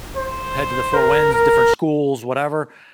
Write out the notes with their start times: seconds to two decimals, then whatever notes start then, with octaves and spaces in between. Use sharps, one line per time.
0.17 C5
0.94 A#4
1.32 A#4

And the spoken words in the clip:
head to the Four Winds, different schools, whatever,